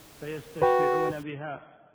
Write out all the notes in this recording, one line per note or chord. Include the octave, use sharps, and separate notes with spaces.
F#4 B4 G5